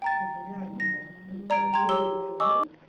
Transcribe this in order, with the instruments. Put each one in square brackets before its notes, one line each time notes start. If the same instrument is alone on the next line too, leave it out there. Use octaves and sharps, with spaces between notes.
[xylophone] G5 A#5 A6
A#6
D5 A#5 G#6 D7
G5 A#5 C6 G#6
G4 G#4 C#5 E6 G7
D#5 G#5 C#6 D6 E6